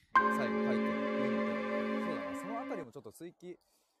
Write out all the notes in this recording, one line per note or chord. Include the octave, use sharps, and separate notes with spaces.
A3 C#4 F#4 G#4 C5 D5 C6 G6